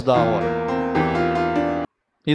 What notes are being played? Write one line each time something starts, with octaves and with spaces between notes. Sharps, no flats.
E2 E3 F4
A#3
C4
E2 E3 G4
F4
F4
D4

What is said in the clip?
da hora. E